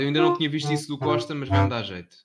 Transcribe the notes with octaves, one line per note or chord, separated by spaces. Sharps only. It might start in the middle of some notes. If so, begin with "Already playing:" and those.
F4
D3
C3
A#2
G2